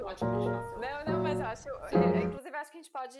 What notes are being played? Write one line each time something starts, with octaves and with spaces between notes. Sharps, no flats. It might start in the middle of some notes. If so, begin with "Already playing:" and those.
A#2 F#3 A#4
G#4
A#4
A#2 F#3
F#2 F3 G#3 G#4